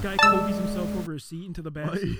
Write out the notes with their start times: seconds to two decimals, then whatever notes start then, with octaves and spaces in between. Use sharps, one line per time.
0.19 G#3 D5 A5 E6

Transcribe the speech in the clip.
Guy Kobe's himself over his seat into the back Well, seat.